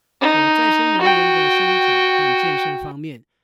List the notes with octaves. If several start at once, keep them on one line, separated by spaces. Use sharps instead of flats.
D#4
F#4 G5